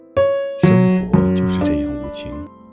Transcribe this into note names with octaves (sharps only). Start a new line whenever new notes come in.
C#5
F#3
F#2
D4